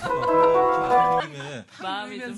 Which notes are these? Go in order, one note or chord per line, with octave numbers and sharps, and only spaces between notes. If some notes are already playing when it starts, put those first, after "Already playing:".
B4 C5
D#4 E4 E5
E5 G5 A#5
F#4
F5
B3 D5